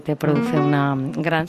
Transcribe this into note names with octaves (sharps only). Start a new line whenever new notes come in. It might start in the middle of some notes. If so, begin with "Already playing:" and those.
E3
A#3
B3
F#4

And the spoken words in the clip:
te produce una gran